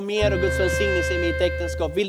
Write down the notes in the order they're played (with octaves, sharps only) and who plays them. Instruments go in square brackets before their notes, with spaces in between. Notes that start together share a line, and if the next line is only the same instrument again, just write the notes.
[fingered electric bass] D#2 C3 C4 [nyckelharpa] C5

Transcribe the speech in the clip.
mer av Guds välsignelse i mitt äktenskap. Vill